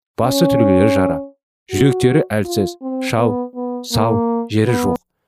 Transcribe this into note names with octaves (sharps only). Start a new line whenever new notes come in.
C#4
F#4
F4
C4
B3
B3
A#3
B3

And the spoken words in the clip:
Басы түлгілері жара. Жүректері әлсіз шау сау жері жоқ.